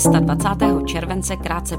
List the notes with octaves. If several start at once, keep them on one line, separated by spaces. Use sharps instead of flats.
E3 C#4 D4
C#4 F4 G#4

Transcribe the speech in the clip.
26. července krátce